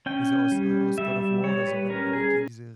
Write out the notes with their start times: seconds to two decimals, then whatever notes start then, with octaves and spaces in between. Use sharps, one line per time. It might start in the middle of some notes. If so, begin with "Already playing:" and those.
0.06 C#4 G5
0.52 G3
0.98 G3 E5
1.44 G3 C#5
1.67 B4
1.90 C#4 A#4
2.13 G#4